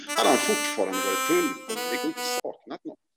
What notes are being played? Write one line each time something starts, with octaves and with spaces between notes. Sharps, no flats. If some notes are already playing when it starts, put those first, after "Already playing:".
D4
E4
D4
C4
A3
B3
B3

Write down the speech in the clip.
hade han fortfarande varit fullkomlig och inte saknat något.